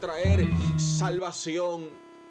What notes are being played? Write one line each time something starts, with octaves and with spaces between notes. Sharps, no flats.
F2
G3
E3
E2
D#3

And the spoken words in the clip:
traer salvación